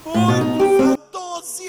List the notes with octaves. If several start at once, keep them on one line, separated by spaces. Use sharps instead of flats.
A2
B2
D#4
G4
C4